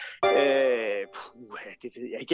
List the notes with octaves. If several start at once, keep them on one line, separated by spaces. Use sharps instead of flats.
G4 D5 F5 D6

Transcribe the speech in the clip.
Øh, puh, det ved jeg ikke.